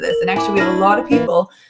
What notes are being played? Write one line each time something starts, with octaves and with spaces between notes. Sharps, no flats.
A#4 F#7
E4 G#5 D6
D4 E4 F6 A#6 D#7
E3 A#3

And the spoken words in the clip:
this." And actually we have a lot of people